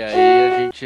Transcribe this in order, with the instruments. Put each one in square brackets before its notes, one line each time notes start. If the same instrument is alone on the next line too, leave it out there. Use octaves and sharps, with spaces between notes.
[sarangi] F#4